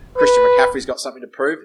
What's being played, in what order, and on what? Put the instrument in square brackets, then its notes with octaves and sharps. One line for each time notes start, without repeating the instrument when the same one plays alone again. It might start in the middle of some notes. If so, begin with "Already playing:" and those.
[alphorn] B4